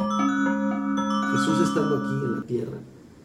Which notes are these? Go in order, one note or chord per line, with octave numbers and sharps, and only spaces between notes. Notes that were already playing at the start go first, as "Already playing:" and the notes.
Already playing: G#3 D6
E6
C#4
F#6
G#3
C#4
G#3 E6
D6
C#4 F#6
E6
G#3 E6
D6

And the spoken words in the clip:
Jesús estando aquí en la tierra,